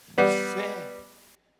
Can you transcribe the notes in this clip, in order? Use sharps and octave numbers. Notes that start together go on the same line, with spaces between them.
G3 B3